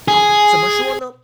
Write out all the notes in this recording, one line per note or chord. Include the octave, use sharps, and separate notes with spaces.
G#4